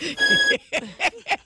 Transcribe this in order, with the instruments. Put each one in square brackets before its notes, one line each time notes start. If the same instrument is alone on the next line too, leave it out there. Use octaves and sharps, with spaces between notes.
[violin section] G#6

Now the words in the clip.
problema de nosotros.